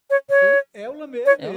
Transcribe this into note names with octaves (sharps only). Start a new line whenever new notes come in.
C#5
C#5
C#5